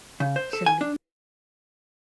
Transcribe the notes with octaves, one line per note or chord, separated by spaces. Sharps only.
C#3
C5
A4
G#5
D4